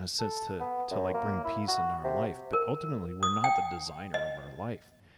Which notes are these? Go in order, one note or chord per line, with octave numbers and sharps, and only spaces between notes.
A4
B3
F#2
A#3
E4
F#4
C3
A#4
D#6
G5
D#5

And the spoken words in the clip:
a sense to to like bring peace into our life. But ultimately we're not the designer of our life.